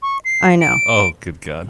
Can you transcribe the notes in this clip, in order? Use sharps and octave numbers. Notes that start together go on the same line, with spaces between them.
C#6
C7
D7